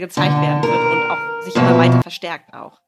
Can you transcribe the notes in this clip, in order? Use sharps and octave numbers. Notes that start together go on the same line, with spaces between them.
D3
A#4
F2 B2 E5